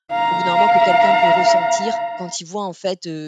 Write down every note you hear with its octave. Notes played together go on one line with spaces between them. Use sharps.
F5 A#5